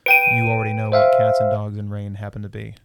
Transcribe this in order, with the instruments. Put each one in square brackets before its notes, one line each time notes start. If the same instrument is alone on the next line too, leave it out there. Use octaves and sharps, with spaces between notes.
[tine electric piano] B4 G5 [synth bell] D7 D#7
[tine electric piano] C5 E5 F5